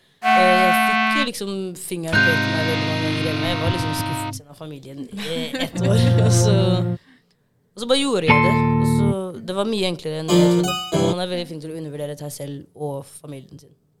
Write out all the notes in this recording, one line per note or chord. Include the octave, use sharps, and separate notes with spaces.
A3 F#5
G#2 C3 D#4 F4 F#6 G6
F#2 A#2 F3
D#2 A#2 A4 A#5 C6
A#2 F3 D4 F4
F#5 D#6
G2 C3 E3